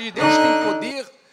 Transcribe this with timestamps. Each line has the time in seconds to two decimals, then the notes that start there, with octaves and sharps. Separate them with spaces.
0.16 D3 D#4 F#6